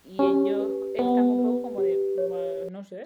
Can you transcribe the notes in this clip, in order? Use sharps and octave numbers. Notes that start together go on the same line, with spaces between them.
C#4 G4
B4
B3 G4
B4
G4
C#5